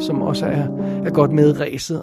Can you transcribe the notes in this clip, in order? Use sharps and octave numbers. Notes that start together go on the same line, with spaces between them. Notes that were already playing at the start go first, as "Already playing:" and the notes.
Already playing: F#3 D#4
G3
C#3
G3
E3
C#3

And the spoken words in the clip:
som også er, er godt med i ræset.